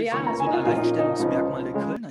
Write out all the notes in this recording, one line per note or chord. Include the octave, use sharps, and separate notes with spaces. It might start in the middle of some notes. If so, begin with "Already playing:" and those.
C#2 C#3 A#3 C#4 C#6
A#5
G#5
D#4
F4
A#1 A#2 A#3 C#4 F4
D#4
D#4
C#2 C#3 F3
C#3 G#3